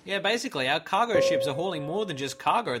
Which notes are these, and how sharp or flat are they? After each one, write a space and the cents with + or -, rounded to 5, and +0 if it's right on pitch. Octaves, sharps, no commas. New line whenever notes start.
C#5 -45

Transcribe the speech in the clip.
Yeah, basically, our cargo ships are hauling more than just cargo.